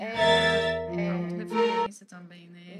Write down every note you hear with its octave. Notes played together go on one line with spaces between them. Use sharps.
E2 A#4 E5 A6
F3
A3 A#4